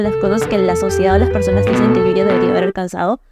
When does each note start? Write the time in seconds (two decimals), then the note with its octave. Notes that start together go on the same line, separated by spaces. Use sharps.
0.03 C3 A4
0.25 C3
0.41 D3
0.46 C3 B4
0.51 A4
0.67 E2
0.88 F2 G4
1.10 E2
1.30 F2 B4
1.52 G2
1.67 A2
1.73 B2 A4
2.01 D3
2.15 A4
2.22 A2
2.30 B2
2.58 G4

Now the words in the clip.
las cosas que la sociedad o las personas dicen que yo ya debería haber alcanzado